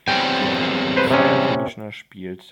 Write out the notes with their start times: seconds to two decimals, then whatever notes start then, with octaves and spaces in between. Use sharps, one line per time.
0.08 E2 F#3 G3 C4 G5 G#5
0.97 B4 C5
1.11 C3 C#4